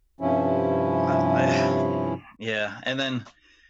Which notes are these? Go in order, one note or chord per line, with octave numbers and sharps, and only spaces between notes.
G2 C3 F3 C#4 E4